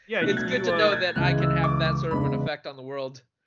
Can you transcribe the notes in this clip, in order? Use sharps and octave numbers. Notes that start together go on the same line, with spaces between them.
B2 A3 D4 F#6
G#6
A6
A6
G#6
C#2 C#3 E3 G#3 F#6
E6
D6
D6
E2 C#3 G#3 B3 D4 B5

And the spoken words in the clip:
Yeah, it's you, good you, to know uh, that I can have that sort of an effect on the world.